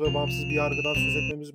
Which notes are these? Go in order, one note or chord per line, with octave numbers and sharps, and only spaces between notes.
C2 C3 F3 F7
E7
D#7
E7
F7
B1 B2 G3 C4 E7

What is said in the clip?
ve bağımsız bir yargıdan söz etmemiz